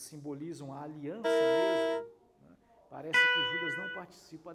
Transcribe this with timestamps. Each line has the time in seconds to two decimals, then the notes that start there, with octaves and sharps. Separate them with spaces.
1.24 E4 A#4
3.14 B4